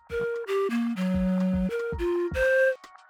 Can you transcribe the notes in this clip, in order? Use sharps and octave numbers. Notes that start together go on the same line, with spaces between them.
A#4
G4
A#3
F#3
A#4
F4
C5